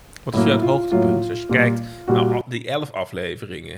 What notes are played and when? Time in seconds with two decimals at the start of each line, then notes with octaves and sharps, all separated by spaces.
0.34 A2 F#3 A#3 E4
0.62 F4
0.92 A2 F#3 A#3 F4
1.49 A#2 G3 A#3
2.08 A#2 G3 A#3 F#4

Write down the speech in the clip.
Wat is voor jou het hoogtepunt? Dus als je kijkt naar die elf afleveringen...